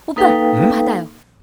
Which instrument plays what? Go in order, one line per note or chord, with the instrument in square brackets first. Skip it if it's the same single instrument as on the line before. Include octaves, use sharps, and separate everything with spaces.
[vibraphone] A#3 D#4 A4 B4 F5 G5